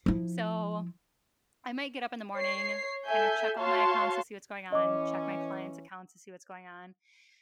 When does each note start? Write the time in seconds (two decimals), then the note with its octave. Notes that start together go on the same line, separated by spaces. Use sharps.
0.06 F3 E4
2.35 C#5 C7
3.06 A4 E5 G#5 G6
3.58 F#4 C#5 F5 A5 C6 C#6
4.72 E3 C#4 D#5 D6